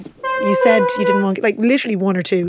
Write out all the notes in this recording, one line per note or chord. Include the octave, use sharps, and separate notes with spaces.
C5
B4
B4